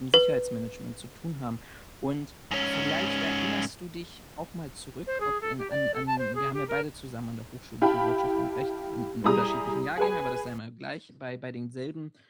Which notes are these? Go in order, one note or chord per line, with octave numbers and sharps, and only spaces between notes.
B4
G#2 C#4
C5
G#4
A4
G4
D5
A4
A5
C5
G#4
G4
A#4
E4 G4 F5 G5 A5 B5
G3 E4 G#4 A#5 D#6
G#4 B4 G#5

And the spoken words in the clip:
dem Sicherheitsmanagement zu tun haben. Und Vielleicht erinnerst du dich auch mal zurück, ob in, an, an, wir haben ja beide zusammen an der Hochschule für Wirtschaft und Recht in, in unterschiedlichen Jahrgängen, aber das sei mal gleich, bei, bei denselben